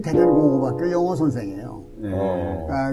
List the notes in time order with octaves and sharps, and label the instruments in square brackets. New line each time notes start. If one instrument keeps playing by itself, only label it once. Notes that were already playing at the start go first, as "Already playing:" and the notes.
[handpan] D4 F4 G#4 A#4 B4